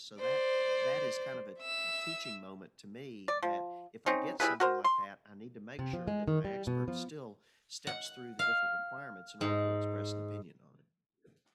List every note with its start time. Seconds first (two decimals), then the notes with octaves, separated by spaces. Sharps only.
0.20 C5 D5
1.61 E5 E6
3.28 D5
3.43 F3
4.06 C4 C#4 D#4
4.40 G3 E4 G#4 B4
4.60 F#4 A#4 C5
4.84 C6
5.79 C3
5.93 F3
6.08 G#3
6.28 D#3
6.45 G3
6.67 B2
6.88 F3
7.87 F#5
8.39 F5
9.41 G#2